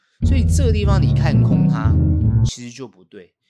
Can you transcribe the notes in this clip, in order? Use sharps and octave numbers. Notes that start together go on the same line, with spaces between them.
G1 E2 A#3
C#2 A2
A#2 F3 A3
D#3 F#3 C4 C#4
E2 G2 C3 D#3
B1 A2